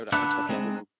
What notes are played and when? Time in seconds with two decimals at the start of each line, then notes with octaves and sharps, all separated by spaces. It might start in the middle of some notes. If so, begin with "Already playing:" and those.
0.12 D4 B4 E5 F#5
0.49 G#3 C4 D#4